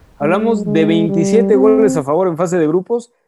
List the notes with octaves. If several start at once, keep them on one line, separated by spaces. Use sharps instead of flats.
G#3
G#3
G3
C4